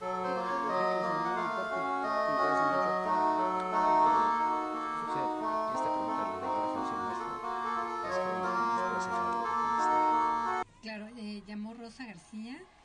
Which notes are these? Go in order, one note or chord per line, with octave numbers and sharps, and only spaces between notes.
F#3 A4
C5
A#3 F4
C#5
F#3 D#5
A#3 F4
F#5
A3 F5
C#4 F#4
A3 D#5
C#4 F#4
F#3
A3 D#4 F#4
F#3 A4
A3 D#4 F#4
A#3 A4
D#4 F#4
A#3
D#4 F#4
A3
C4 D#4
A3 A4
F#4
C4 D#4
A#3 F#4
F#4
F4
A4
A#3 F#4
A4
F4
A4
D#5
F#3 C#5
A#3 F4 A#4
F#3
A#3 F4
A#3 A4
D#4 F#4
A#3
F#4